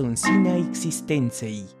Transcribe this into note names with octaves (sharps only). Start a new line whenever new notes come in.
G3 B3 D#4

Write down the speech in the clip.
în sine a existenței,